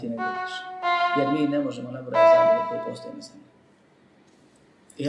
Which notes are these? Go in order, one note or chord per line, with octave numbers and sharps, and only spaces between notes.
F#4
F4
E4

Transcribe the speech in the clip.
ti ne budeš. Jer mi ne možemo nabrojati zablude koje postoje na zemlji. I